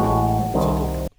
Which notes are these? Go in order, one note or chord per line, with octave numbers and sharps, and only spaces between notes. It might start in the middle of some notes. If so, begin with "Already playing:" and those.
Already playing: A1 A2 G#3 F#4
C2 C3 D#3